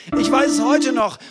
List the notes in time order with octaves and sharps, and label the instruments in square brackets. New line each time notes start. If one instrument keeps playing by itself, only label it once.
[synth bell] D4 E4